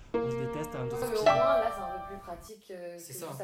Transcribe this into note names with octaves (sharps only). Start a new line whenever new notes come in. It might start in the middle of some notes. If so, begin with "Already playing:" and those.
A#3
D5 E5 G5 D6